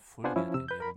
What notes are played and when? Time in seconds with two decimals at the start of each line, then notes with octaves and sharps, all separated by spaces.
0.24 B3 D4 F4 C5 F#5 G#5
0.36 F3 C#4 E4
0.54 C3 E6
0.68 B4 G6
0.80 A#4 B5